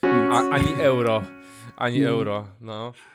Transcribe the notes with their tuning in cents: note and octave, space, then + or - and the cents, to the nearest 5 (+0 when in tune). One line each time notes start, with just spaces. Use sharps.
C#4 +0 F#4 -10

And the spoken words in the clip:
a, ani euro, ani euro, no.